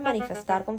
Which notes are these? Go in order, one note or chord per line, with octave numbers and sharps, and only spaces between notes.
C#4
B3
G#3
G#3